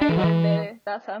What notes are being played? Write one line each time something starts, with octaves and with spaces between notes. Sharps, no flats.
D4
E3
F#3
E3